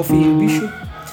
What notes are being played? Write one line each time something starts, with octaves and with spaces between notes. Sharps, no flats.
D#3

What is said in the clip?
Eu fiz, bicho,